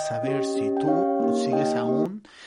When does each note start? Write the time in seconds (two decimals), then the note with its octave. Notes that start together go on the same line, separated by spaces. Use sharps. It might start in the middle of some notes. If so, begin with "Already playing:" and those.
Already playing: D#5 G5
0.23 C#4 G4
0.55 C#4 G4
0.77 G5
0.88 C#4 G4 C#5 F5
1.20 A#3 D#4 G4
1.52 A#3 D#4 G4 D#5 G5
1.85 A#3 D#4 G4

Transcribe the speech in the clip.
saber si tú sigues aún